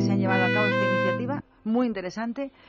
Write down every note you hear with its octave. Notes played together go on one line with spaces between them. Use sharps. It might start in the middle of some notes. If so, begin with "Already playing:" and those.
Already playing: A#2 G3 B3 E4
B4
C5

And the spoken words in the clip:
se han llevado a cabo esta iniciativa, muy interesante